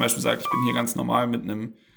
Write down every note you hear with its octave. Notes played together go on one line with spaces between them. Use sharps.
D6
B5 C#6